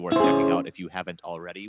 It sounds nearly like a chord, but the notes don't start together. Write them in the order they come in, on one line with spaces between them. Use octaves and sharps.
E4 C5 G#4 C#4